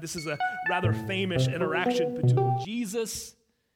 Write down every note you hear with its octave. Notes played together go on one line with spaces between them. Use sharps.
C#7
F#5
A5
A2
C3
F#3
B3
B2
G4